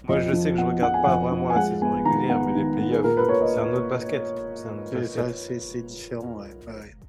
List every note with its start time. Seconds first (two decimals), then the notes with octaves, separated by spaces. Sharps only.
0.09 F2 D#5
0.33 F3
0.58 B3 F#5
0.82 F3 F#5
0.94 G#5
1.04 F2 F#5
1.32 F3
1.50 G#5
1.56 G#3 F#5
1.82 B3 G#5
2.05 D#3 A#5
2.30 B3 F#5
2.55 D#3
2.79 B3
2.91 G#4
3.04 A#2 A#4
3.17 B4
3.28 A#2 C#5
3.41 D#5